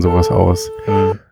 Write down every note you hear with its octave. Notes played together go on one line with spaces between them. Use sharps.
A4
A4